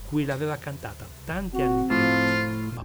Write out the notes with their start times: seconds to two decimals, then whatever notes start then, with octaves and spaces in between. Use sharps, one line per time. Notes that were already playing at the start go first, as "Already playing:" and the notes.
1.54 C4 F#4
1.90 A2 F3 F4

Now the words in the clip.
cui l'aveva cantata tanti anni prima, ma